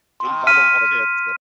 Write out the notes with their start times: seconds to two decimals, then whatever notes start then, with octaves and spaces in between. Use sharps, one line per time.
0.20 C6
0.47 F6 B6 D#7